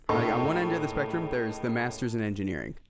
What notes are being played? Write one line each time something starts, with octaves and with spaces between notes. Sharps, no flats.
A2 C#3 A#3 D#4 A4 C#6